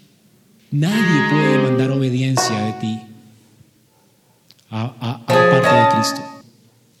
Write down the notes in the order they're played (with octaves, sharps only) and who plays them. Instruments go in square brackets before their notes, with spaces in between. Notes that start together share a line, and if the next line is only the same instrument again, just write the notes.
[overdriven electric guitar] G#3 [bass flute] F#4 [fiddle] A#5
[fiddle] C4 [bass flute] G4
[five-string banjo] F#4
[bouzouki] F3 G#4
C#4 D#5 A5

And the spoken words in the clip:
nadie puede demandar obediencia de ti aparte de Cristo.